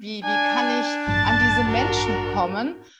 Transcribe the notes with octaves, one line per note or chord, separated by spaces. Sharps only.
D4 G#5
A1 G2 F#3 A5 A6
F#4 A#4